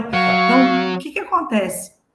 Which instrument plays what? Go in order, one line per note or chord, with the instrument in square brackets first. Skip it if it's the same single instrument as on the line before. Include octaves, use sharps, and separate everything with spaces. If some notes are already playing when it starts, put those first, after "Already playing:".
[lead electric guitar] F#3 [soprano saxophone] F5 [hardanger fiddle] C#6